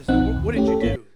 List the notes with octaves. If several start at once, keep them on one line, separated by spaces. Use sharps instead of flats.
B1 F3 C4 D#4 F#5 F#6
B1
D#2
A3 C#4 G4
A4
G#1 A#3 C#5 B6